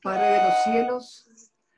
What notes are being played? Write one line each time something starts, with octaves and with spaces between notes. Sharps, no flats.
D#5 F#5